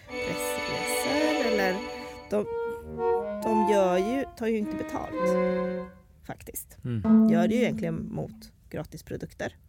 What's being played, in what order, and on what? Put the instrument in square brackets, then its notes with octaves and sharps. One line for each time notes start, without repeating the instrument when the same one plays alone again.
[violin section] B3 D4 A4 B4 D5 C#7
[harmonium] A#4
D#2
F#4 A#4
G#3
F4 A5
F4
[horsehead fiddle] D#4
F#3 C5
[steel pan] A3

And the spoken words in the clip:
pressresor eller de, de gör ju, tar ju inte betalt faktiskt. Mm. Gör det ju egentligen mot gratisprodukter.